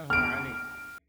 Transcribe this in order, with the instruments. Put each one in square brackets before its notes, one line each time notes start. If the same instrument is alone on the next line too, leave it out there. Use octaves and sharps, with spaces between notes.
[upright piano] F6 D7